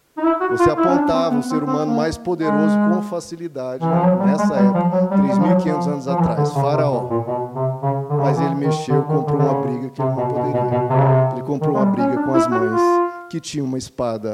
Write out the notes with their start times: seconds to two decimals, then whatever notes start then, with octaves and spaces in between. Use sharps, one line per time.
0.17 D#4
0.23 E4
0.41 F#4
0.60 F4
0.77 E4
0.88 C#4
0.95 D4
1.13 C4
1.31 B3
1.50 C4
1.67 C4
1.86 A#3
2.39 G#3
3.81 E3
3.92 F3
4.03 F#3
4.20 G3
4.38 G#3
4.56 G3
4.75 F3
4.92 F#3
5.11 G3
5.29 G3
5.40 F3
5.47 F#3
5.65 F3
6.08 F3
6.19 E3
6.37 D3
6.55 C#3
6.73 C3
6.92 B2
7.10 A#2
7.27 B2
7.55 C3
7.82 C#3
8.10 D3
8.17 C#3
8.26 D3
8.36 E3
8.64 D#3
8.90 D3
9.09 D#3
9.27 D3
9.38 D3
9.45 C#3
9.99 C3
10.17 B2
10.35 B2
10.54 B2
10.71 B2
10.90 C3
10.96 C#3
11.04 C3
11.61 D#3
11.74 G#3
11.80 G3
11.98 C#4
12.16 D4
12.34 E4
12.52 F#4
12.71 F4